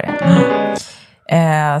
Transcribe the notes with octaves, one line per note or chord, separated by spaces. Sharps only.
D4
C#4
B3
G#3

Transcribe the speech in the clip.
det. Mm.